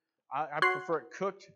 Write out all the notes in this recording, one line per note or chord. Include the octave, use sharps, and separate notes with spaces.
F#4 C#5 C6 F#6 C7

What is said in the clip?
I, I prefer it cooked.